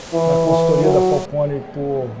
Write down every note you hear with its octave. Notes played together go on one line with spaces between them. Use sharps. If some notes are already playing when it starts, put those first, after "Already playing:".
E3
E3
F#3